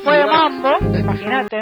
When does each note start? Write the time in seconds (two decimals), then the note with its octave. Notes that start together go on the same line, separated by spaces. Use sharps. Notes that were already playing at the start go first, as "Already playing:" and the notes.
Already playing: G4
0.09 G#4
0.13 G4
0.36 F4
0.59 F4
0.70 G#4
0.81 G#1 G#2 F3 G#3 G4
1.04 G4
1.22 G4
1.27 G#3 G#4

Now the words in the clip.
fue de mambo, imagínate,